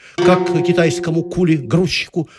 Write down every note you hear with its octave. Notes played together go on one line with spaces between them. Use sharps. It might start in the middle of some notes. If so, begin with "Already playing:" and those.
F3 F#3